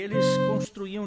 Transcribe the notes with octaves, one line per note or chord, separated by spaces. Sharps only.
C#3 F#3 B3 D4 C5